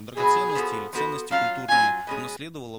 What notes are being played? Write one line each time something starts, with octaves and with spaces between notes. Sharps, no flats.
B2 F#3 B3 F#4 G#4
F3 B3 F#4 A4
F3 B3 F#4 A4
F#3 C#4 F4 F5
F#3 C#4 F4 G#5
B2 G#3 C#4 G#4